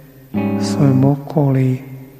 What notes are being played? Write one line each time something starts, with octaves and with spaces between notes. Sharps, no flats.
G#2 G3 C#4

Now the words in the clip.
v svojom okolí